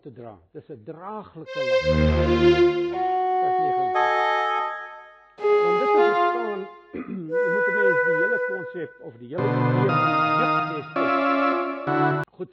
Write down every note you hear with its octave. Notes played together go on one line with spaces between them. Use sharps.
C5
D#2
F4
F#4
A4 D#5 G#5
G#4
F4
B4
B2 D3 C5
D#3 F5 D#6
C#4 F4 D5 E5
D3 E4 F#4